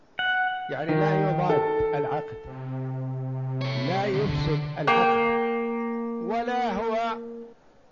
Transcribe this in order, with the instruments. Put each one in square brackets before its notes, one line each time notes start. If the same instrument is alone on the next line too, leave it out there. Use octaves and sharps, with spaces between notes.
[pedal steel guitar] F#5
[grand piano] D#3
A4
[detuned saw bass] C3
[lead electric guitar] A4 C#5
D3
[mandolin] A#3 G5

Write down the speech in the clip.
يعني لا يضاد العقد. لا يفسد العقد. ولا هو